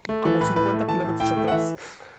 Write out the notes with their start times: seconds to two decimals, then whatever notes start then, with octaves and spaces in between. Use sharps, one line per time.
0.09 A3
0.25 E3 A4
0.41 A2 B4
0.56 A2 B4
0.73 A3
0.88 E3 A5
1.04 A2
1.20 A2 G5
1.37 A3
1.48 F#5
1.52 E3 E5